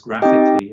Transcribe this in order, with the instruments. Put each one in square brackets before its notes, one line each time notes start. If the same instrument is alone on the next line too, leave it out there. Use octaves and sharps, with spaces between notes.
[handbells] C4 D#4 G4 D#5 G5